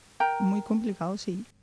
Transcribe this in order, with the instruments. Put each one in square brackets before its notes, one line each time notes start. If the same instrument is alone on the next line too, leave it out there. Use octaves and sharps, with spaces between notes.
[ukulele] A#4 G5 A#5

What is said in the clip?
Muy complicado, sí,